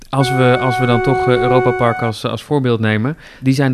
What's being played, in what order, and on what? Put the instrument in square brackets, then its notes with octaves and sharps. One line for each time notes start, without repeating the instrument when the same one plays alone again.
[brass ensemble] F#4 [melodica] F#5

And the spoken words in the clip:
Als we, als we dan toch uh, Europa Park als, als voorbeeld nemen, die zijn